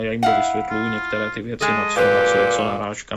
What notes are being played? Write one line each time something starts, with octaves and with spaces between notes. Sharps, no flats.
E4 F5 F#5
F4
G#3 A4 D#5
A#2 G4 B4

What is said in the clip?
já jim dovysvětluju některé ty věci, na co, na co je co narážka,